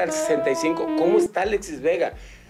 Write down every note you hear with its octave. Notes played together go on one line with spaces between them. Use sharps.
D#4
E4
E4
D#4
F4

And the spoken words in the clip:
¿Al 65%? ¿Cómo está Alexis Vega?